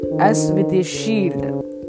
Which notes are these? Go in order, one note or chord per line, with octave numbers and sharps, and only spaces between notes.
D#3
C#3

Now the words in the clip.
as with a shield